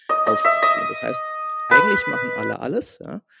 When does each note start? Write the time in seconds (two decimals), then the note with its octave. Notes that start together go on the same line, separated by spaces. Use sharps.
0.09 D#5
0.27 D#5
0.45 E5
0.62 D#5
1.71 B4